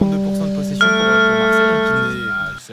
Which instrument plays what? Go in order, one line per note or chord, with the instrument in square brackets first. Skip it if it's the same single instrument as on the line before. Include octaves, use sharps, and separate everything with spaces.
[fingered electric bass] G3
[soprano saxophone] A3 [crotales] F6